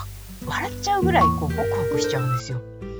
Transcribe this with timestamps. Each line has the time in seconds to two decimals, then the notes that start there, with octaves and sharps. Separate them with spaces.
1.02 E2 A2 E3 A#3
1.21 C#6
1.56 A#4
1.91 D4 A4
2.18 E6